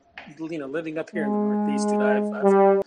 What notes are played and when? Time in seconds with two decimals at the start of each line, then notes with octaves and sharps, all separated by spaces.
1.15 G#3
2.43 G3